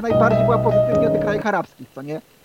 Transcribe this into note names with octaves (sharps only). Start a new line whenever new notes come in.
B1 B2 G3 D#5
E5
D#5
D#5
G2 D#3 G#3 C#4 D#5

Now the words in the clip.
najbardziej była pozytywnie o tych krajach arabskich, co nie?